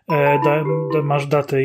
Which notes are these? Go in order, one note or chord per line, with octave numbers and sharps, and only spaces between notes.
B5
B4
A5
E4 B5
G4 B4
E4 C6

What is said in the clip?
da, da, masz datę.